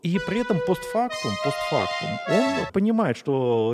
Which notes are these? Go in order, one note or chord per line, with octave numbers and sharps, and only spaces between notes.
B4
D#5 C6
F5
C#5 E5 A5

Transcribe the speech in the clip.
И при этом постфактум, постфактум, он да. понимает, что...